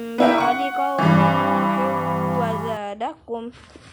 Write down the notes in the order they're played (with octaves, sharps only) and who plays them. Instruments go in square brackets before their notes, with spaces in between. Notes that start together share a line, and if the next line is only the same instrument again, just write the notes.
[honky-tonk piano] B3 E4 G5
F#5 C#6
G2 E3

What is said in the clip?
بعد قوم نوح وزادكم